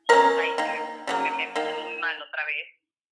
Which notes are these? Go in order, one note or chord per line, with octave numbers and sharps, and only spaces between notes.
B2 F#3 C#4 A#4 A#5
D#3 A#3
C#3 F#3 A#3
D#3 A#3